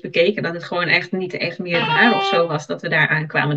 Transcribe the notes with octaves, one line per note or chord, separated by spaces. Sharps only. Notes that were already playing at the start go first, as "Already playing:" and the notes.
A#3
A4
A#4
G4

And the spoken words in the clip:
bekeken. Dat het gewoon echt niet echt meer raar of zo was dat we daar aankwamen.